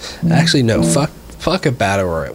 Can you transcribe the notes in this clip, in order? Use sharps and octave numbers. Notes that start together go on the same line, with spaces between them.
E3 A#3 E4
E3 A#3 E4 A4 D5